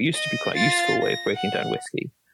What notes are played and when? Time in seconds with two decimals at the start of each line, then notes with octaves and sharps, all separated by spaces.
0.14 D#5
0.55 F4 A6
1.02 A#6
1.34 F#5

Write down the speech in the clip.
It used to be quite a useful way of breaking down whiskey,